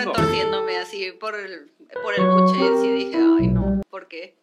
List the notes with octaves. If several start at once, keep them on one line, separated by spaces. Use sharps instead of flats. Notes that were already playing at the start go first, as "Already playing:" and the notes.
A4
B4
F#3 C#5 C#6
C4 G4 A#4
E4
B1 A#2
G3